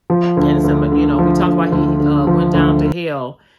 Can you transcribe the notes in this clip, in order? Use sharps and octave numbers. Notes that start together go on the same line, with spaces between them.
F3
D2
D2
D3
F3
D2
D2
D3
F3
D2